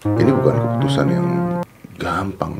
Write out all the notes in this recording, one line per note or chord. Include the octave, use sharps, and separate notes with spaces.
G#2
A#2
C3
A#2
C#3
F3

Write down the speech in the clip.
Ini bukan keputusan yang gampang.